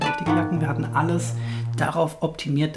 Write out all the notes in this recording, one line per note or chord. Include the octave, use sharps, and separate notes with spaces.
B4 D5 A5
G#2 D#3 A#3 B3
A#2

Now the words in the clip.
die richtigen Jacken, wir hatten alles darauf optimiert,